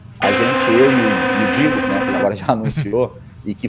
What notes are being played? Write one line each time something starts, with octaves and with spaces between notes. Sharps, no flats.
B3 C4